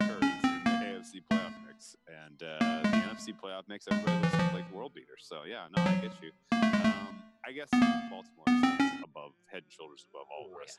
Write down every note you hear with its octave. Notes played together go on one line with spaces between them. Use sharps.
G#3
C#4
C4
A#3
A3
A#3
G#3
A3
G#3
F3
E3
E3
F3
F3
F#3
A#3
A3
G#3
A3
B3
A#3
B3
C4
C#4